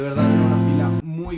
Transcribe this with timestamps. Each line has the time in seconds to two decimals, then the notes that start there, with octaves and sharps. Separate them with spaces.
0.15 A2 F3 C4